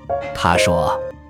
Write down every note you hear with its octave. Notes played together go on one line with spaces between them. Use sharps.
C#5 F5
C5 D#5